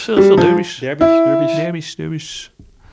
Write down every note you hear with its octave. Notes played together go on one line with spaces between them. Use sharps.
G3
F3
E4